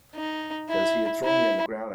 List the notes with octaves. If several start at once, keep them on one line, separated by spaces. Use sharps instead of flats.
D#4
E4
E4